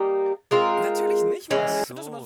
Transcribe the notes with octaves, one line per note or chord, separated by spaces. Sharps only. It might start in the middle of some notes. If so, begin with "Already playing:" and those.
Already playing: G3 A#3 D#4
G#3 C4 F4 A#4
E3 G#3 C#4